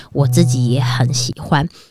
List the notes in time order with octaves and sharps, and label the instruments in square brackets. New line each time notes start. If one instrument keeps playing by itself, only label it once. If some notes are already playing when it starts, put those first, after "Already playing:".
[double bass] B2